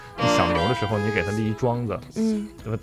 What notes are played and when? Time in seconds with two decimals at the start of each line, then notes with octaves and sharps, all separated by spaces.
0.18 F3 A#3 D4
0.55 F5 G5 B5
0.91 G#4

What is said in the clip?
你小牛的时候，你给它立一桩子，嗯，给它？